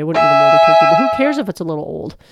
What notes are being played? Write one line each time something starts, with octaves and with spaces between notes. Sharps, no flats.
E5 G#5